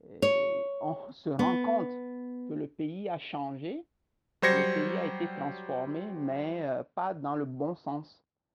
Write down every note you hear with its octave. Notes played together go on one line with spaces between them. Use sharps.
C#5
B3
F#3 G3 C5 G#6 A#6 C#7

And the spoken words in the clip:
on se rend compte que le pays a changé, le pays a été transformé, mais pas dans le bon sens.